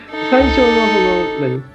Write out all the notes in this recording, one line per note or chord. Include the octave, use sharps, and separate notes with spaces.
D#4 A4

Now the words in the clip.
最初のその何？